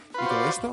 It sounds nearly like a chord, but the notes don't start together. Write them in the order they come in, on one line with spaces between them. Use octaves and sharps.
B4 F4 F#4 C5 D5